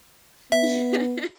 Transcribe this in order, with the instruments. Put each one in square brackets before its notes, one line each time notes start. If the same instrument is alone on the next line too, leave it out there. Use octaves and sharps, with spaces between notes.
[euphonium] B3 [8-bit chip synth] E5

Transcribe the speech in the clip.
Yeah.